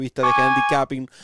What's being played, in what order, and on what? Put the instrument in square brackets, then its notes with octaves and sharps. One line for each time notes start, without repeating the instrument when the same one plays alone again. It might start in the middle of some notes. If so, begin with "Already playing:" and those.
[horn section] G#5 [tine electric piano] C#6 D6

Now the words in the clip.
vista de handicapping